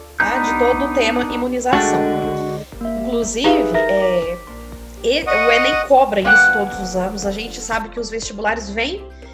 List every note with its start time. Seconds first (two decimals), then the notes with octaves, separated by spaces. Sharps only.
0.20 B3 D4 D#4 G6
1.73 D3 G#3 A3 D4 F#4 G5
2.81 A#3 E5
3.44 D#4 G4 G#4 B4 E5 F5
3.74 A#4 E5 A#5 A#6
4.02 D6 B6
5.27 D#5 F#5 C#6 D#6
6.24 D3 A#3 F#4 B4 F#5 G5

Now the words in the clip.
tá, de todo o tema imunização. Inclusive, é, o Enem cobra isso todos os anos. A gente sabe que os vestibulares vêm